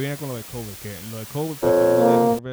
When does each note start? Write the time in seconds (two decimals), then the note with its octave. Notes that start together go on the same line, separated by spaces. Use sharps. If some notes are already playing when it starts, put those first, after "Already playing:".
1.63 F2 C#5
2.00 A#3